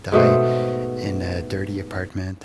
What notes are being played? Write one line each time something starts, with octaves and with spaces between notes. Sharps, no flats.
G#2 B2 A3 C5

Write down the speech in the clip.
die in a dirty apartment